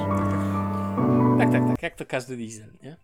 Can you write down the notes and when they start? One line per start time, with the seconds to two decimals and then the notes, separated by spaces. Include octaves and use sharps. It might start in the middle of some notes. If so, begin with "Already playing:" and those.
Already playing: G2 E3 D4 A5 B5
0.11 C#6
0.54 D6
0.97 B2 A3 D4 C#6
1.20 B5
1.41 A5